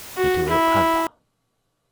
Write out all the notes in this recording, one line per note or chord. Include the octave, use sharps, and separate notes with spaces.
F#4
E4